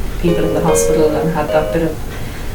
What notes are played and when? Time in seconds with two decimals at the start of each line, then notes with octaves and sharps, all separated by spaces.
0.28 G#4 C5
0.68 A#4 C#5
1.48 C5 D#5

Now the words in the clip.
people in the hospital and had that bit of